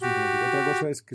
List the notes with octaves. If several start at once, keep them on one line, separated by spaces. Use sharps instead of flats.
F#4 G4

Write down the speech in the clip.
sintomático. Otra cosa es que